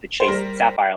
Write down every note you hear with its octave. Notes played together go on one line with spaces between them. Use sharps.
C5
G3 A#4